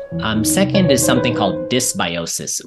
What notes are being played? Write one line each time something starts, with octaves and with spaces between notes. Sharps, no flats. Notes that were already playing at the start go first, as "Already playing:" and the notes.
Already playing: C#5
E2
D#3
C3
E2 C#5
C#5
D#3
C5
D#3 B4
C5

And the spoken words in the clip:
Um, second is something called dysbiosis,